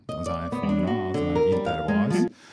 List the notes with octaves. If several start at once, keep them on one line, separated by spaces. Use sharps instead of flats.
D#5
D5
B3
D4
F#4
D3
A#4
G3
F5
G#3
F3